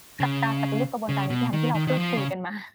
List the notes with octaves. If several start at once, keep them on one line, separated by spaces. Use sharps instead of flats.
C#3
C#3
B2
D#3
D#3
D#3
F3
C#3